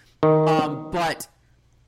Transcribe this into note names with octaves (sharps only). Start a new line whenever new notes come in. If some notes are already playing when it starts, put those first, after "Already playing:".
D#3